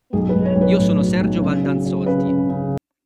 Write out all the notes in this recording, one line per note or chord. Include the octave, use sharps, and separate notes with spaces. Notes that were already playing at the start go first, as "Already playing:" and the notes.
B1 G#4
B4
B1
C#5
B1
B4
A2
F#3
B1
C#3
F#3
F#3
C#3 B4
C#3
C#3